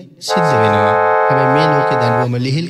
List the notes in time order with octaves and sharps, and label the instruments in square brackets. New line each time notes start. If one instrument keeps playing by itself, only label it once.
[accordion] A4 C5 D#5 F#5 G#5